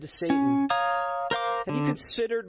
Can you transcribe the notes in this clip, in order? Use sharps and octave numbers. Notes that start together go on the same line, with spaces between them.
C#4
C#5 F5 A#5 D#6
A#4 C5 F5 D6
D3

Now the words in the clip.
to Satan, Have you considered